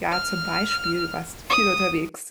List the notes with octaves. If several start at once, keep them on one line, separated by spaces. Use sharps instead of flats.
F6
D#6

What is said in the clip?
Jahr zum Beispiel, du warst viel unterwegs.